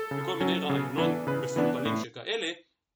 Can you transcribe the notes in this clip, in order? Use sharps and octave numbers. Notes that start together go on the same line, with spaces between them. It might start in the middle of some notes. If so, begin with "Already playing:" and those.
Already playing: A4
C#3
F#3 C#4
C#3
E3 B3 D4
C#3 B4
E3 B3 D4
A2